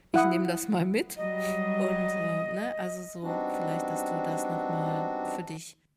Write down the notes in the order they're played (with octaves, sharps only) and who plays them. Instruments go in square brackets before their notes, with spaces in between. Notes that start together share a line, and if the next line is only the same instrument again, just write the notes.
[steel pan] E4 F#5 D#6
[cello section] F#3 G3 [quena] D#5
[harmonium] G3 B3 C4 D4 D#4 F#4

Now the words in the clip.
ich nehme das mal mit. Und äh, ne, also so vielleicht, dass du das nochmal für dich